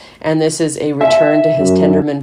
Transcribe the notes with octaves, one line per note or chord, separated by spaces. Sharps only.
E5
F#2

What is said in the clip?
and this is a return to his Tenderman